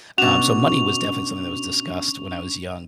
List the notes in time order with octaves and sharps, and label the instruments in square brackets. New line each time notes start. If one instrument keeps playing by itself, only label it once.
[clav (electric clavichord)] B2 F#4 [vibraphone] C#4 D4 C#6 [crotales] F7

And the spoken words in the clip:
Um, so money was definitely something that was discussed when I was young.